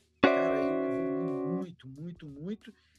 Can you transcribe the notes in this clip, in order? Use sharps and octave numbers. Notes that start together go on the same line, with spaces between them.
C#4 F#4 C5 D5 E5